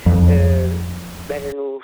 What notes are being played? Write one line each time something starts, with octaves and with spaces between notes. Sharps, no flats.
F2